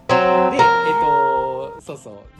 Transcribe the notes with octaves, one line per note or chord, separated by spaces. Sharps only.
F#3 C4
A#4